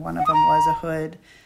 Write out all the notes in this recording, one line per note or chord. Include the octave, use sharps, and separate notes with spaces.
F#5
D#6
A#5